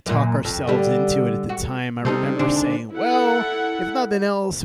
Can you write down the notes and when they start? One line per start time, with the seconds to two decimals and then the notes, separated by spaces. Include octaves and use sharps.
0.06 F#2 A#2
0.45 F2
0.67 D3 G3
1.49 F#4
2.05 C3 G3 D#4 A4 C5
2.39 D3 G#3 C4 D4
2.93 E4 A4 F#5